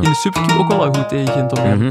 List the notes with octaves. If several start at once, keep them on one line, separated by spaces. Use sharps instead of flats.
A#4
E3
A#4
A#2
G#3
A#2
A#2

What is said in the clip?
in de Supercup ook wel al goed tegen Gent, om eerlijk Mhm.